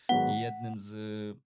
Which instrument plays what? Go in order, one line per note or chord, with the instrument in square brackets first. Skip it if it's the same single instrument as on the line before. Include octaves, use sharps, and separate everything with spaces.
[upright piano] G#2 D#3 F#3 B3 [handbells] F#5